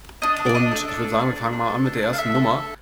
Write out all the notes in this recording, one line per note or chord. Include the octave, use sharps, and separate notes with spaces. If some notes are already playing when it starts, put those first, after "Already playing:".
D4 D#5
D4
D5
D4 D#5
A4
D4
D4
D4
D4
D4
A4
D4
A4
F5
D4 E5
A4
A4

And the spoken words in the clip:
Und ich würde sagen, wir fangen mal an mit der ersten Nummer.